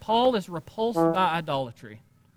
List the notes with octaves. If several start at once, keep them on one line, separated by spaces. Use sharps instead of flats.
E3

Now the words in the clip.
Paul is repulsed by idolatry.